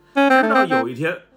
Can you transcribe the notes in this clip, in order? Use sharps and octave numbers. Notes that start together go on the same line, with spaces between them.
C#4
C4
A3
C4
C4